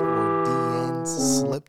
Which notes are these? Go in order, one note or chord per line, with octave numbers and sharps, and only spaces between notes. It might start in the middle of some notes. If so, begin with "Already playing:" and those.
Already playing: E3 G4
C#3 C4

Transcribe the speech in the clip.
or DNs slip